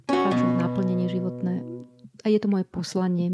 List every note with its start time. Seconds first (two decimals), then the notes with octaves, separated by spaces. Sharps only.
0.09 C#4 F#4
0.31 B2